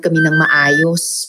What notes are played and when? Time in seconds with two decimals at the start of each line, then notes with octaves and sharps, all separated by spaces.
0.16 G6
0.31 G6
0.46 A6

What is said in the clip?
kami ng maayos